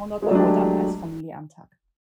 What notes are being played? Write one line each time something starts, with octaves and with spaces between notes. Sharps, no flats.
F#3 G#3 A3 D4 G4